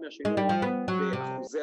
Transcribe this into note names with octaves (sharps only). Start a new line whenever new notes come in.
G#3
G3
F3
B3
F#3
C3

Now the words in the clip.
מהשני באחוזי